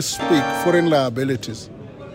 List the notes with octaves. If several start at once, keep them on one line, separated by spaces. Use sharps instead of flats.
A#3 C#4 D#4 A4 D5 F5 G5